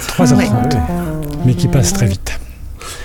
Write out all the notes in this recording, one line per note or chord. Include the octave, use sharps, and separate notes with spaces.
B3
G#3
B3
F3
D#3
D3
F3
F3
G3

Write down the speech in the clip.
3h30, mais qui passe très vite.